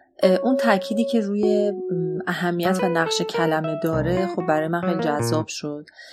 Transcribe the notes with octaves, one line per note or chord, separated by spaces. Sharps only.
C#5
F#4
F#3
B4
A4
A#4
E5
C2
F4
F#4
F#3
A#3
A#2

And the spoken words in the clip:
اون تأکیدی که روی اهمیت و نقش کلمه داره خب برای من خیلی جذاب شد.